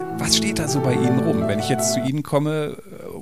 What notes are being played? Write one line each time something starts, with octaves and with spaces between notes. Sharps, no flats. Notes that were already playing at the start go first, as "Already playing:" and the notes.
Already playing: E3 F#4
A2
A3
A2
E3 G4
A4
A2 F#4
F#4
A3 D5
A2
A3 E5
A3 F#5
B2 E5